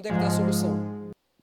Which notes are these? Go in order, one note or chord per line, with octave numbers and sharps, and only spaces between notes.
G#2 F3 G#3